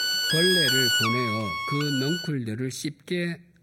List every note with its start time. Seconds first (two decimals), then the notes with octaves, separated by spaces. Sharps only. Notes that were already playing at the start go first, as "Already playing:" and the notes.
Already playing: F#6
0.30 G#6
0.68 F#6
1.05 C#6
1.43 C#6
1.81 F#6